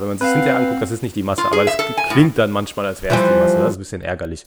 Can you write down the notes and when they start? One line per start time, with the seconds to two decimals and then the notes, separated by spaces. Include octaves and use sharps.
0.21 C4 B4 F5 F#5
1.38 F4
1.53 G#4
1.67 E5
1.79 A4
1.97 G#5
2.10 A2
3.10 E3 F3 G3